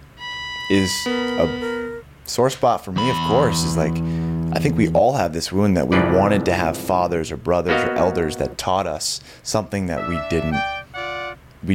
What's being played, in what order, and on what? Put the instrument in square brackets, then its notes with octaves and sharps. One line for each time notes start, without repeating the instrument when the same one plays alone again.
[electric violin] B5
[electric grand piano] B3 [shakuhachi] A#4
[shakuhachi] A#4
[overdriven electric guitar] E2 B5
[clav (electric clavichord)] C2 F2 G#2 E3 B4 D5
A#3 B3 F#4 D#5 F5
[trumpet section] D4 E5
D5 G5
F4 D5 F#5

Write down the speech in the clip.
is a sore spot for me, of course, is like I think we all have this wound that we wanted to have fathers or brothers or elders that taught us something that we didn't, we